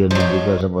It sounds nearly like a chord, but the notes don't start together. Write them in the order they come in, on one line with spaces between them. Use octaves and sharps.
F3 F#3 G#2